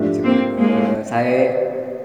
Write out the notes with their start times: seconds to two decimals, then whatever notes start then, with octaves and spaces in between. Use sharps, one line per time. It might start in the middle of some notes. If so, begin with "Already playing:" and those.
Already playing: G#2 F3 A3 D4 G4
0.24 A#3 C4
0.58 G#3 A#3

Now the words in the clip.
E, saya